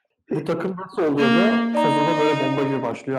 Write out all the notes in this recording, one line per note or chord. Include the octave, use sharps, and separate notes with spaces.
A#3
D#4 D5 A#5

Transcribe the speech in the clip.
Bu takım nasıl oluyor da sezona böyle bomba gibi başlıyor.